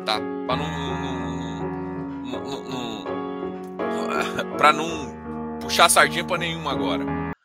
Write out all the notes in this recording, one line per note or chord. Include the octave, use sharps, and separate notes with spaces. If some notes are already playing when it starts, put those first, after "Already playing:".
Already playing: F#3 C#4 G#4
C#4 G#4
E2
C#3 F#3
E2
C#3 F#3
C#3
F#3 C#4 G#4 C#5
C#3
F#3 C#4 G#4 C#5
F#3
A#3 E4 G#4 C#5
F#3
A#3 E4 G#4 C#5
D#2
D#3 A#3
D#2
D#3 A#3
E2
C#3 G#3 C#4
E2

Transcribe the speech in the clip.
tá? Para não, não, não para não puxar sardinha para nenhuma agora.